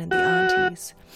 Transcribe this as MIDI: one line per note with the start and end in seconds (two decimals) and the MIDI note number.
0.11 0.68 66